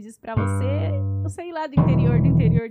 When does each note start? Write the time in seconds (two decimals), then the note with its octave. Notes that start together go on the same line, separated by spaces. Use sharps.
0.37 G2
1.77 E1 D#3 E3 F#3